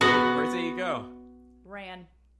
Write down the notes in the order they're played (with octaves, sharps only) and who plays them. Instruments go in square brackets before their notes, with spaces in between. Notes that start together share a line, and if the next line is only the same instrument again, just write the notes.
[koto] B3 F#4